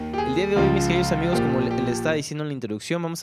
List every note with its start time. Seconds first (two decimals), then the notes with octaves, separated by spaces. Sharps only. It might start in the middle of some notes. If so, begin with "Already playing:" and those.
Already playing: D#2 D#3
0.13 G4
0.18 G#4
0.56 C#2 C#3 F3 F4
0.94 F4
1.23 F4
1.33 A#1 A#2 F3 G4
1.71 G4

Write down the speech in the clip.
El día de hoy, mis queridos amigos, como les estaba diciendo en la introducción, vamos